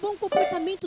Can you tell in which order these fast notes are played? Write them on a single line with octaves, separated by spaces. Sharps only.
D5 F#5 F5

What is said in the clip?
bom comportamento